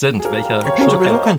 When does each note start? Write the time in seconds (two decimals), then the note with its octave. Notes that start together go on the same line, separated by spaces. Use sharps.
0.19 G#4
0.25 A#3 A#4
0.45 G3
0.65 C#4 C#5
0.73 C5
0.81 G4 A#4 C#5
1.05 A#3 C5 D#5